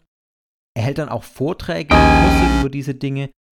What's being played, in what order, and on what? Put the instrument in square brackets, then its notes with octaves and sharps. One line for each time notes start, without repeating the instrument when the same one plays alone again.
[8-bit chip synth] A#1 C#4 [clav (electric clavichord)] D#2 D#5 [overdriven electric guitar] G5 G#5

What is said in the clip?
Er hält dann auch Vorträge und Kurse über diese Dinge,